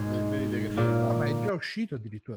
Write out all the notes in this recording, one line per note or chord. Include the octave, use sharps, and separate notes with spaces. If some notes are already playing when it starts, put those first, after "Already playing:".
Already playing: G#2 B2 G#3
A#2 A#3